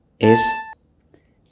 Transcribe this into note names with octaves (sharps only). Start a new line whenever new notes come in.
A5